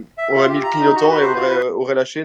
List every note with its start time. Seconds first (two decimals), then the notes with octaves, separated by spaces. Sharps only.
0.18 E5
0.35 F4
0.48 G4
0.63 A#5
0.79 D#4
0.95 F#4
1.10 B4
1.21 C5
1.36 F4
1.49 B4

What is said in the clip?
aurait mis le clignotant et aurait lâché.